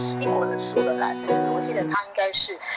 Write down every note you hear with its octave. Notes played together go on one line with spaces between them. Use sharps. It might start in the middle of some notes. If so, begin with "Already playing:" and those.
Already playing: B2 B3 F#4
F#3 D#4 F#4 B4
B3 F#4 B4
D#3 B3 F#4 C#5
D#3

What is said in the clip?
英国的苏格兰，我记得他应该是